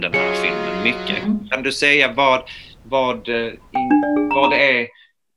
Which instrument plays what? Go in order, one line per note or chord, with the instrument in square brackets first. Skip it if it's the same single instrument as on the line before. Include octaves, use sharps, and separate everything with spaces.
[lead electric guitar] F#3 [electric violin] F4 D#5 [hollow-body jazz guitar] G#4 C#5 [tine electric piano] C#7
[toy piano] G5
D4
D5
G#4
A#5
A#5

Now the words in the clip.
den här filmen mycket. Mm. Kan du säga vad, vad, vad det är